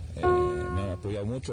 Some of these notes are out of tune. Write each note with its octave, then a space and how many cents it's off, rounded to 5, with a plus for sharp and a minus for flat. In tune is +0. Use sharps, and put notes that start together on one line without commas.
F#4 -45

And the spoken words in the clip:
eh, me han apoyado mucho.